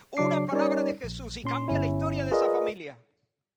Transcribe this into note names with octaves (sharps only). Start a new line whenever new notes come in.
C#3 F#3 D4 D6 C7
G3 C#4 D#4 A#4 C#5 D5
A#1
A#2 C#4 C6
G1 C#4 E4
F4 G#4 A#4 B4 D5 D#5